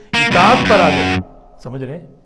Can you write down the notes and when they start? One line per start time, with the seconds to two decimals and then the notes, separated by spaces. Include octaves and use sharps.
0.14 A#3
0.31 C#2 B2
0.65 F#2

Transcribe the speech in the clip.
اطاعت پر آ گئے۔ سمجھ رہے؟